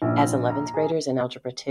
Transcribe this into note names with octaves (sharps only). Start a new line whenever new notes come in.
A#1
A#5
G#4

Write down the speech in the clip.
as 11th graders in Algebra 2.